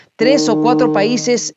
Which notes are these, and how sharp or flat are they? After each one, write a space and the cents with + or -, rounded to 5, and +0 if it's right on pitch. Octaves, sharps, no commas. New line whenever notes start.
D#3 -20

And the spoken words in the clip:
tres o cuatro países